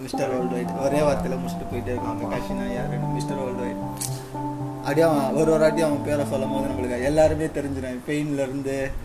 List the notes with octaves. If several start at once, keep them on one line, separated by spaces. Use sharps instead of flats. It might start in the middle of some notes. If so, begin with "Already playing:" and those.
C4
F3
G2
F3
F3
G2
G2
D4
G3
G3
D3
D4
G3
D4
C3
C3
D4
C3
D4
A3
A3
D4
A2
A3
D4
F2
F2
F2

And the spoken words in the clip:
மிஸ்டர் வேர்ல்டு வைட் ஒரே வார்த்தையில் முடிச்சுட்டு போயிட்டே இருக்கான். ஆமா. கக்காஷி நான் யாருன்னு மிஸ்டர் வேர்ல்டு வைட் அப்படியே அவன் ஒரு ஒரு வாட்டி அவன் பேரை சொல்லும் போது நம்மளுக்கு எல்லாருமே தெரிஞ்சிடும் பெயின்ல இருந்து